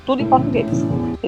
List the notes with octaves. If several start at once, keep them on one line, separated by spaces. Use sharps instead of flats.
A2 E4
E3
A2
E3
E2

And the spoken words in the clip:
tudo em português. E